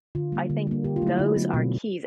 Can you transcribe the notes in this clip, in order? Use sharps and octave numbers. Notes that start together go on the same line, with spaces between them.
D3 F4
G3 A#3
D3
G3 A#3
D3 G4
F4
F#3 A3
E4
D3 D#4
F#3 A3 B3
B2 C4